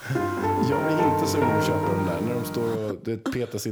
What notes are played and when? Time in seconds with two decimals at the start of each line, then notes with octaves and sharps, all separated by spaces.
0.15 G2 F4
0.37 G2
0.43 A4
0.57 G2
0.72 A#4
0.78 D#3
0.99 G2 A4
1.21 G2
1.37 A4
1.42 D#3 A#4
1.62 G2
1.83 F3 A#4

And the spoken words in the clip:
Jag blir inte sugen att köpa dem där när de står och det petas i